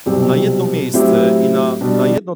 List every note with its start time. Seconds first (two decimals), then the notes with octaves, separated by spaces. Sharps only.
0.06 C2 B2 F#3 C4 G4
0.94 A2 F#3 C4 E4 G4
1.81 B2 G3 D4